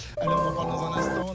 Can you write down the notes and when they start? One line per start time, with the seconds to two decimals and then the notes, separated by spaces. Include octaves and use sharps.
0.17 D5
0.27 C2 C5
0.62 B2 G#3 C4
0.96 C2 C5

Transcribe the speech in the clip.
Allez, on en parle dans un instant.